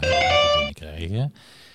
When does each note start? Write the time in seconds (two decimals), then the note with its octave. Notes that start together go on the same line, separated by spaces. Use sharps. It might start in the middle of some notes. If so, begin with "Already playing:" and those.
0.03 C5
0.13 F5
0.22 F#5
0.31 D5